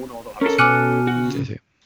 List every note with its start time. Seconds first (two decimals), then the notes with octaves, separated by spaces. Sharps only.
0.41 C#4 A4 A#4
0.58 B2 G#5 D6 F6 F#6 C#7 D#7
1.07 F#4